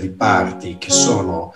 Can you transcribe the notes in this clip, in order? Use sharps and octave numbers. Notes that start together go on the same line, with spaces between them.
F#3 A#3 C#4
C#3 F#3 C#4